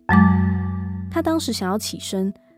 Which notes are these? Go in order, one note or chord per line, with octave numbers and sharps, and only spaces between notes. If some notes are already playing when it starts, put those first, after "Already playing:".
F#2 F#3 G#3 D6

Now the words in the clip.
他当时想要起身，